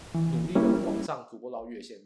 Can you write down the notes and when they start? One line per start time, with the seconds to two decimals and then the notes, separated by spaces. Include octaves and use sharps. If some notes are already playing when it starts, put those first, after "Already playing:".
0.15 E3
0.55 G3 A#3 C#4 E4